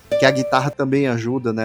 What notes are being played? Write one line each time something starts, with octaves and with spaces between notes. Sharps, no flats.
D5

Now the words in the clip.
que a guitarra também ajuda, né?